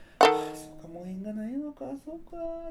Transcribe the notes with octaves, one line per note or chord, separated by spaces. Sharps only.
D#3 A4 F#5